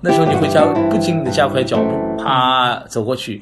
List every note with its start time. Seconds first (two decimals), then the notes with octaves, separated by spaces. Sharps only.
0.09 E4 G4
0.25 G2 E3 E4 G4
0.34 F#4
0.42 E4 G4
0.59 D4 F#4
0.75 G2 E3 C4 E4
1.25 G2 E3
1.74 F#2 E3 A3 C4